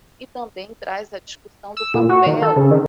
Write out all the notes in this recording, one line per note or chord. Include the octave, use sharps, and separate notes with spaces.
E6
A#2
F#4
D#3
A4
C#3
D#3